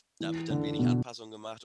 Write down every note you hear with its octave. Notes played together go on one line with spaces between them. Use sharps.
E3
D3
B2